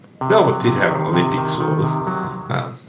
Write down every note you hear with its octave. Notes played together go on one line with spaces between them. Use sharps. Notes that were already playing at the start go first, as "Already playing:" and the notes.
C3
F#3
C3
D#3
C3
D#3
D#3
C3
F#3